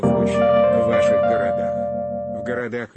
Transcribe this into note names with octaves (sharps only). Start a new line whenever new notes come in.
F2 C3 G3 A#3 D5
D5
F5
D5
C5
D5
F5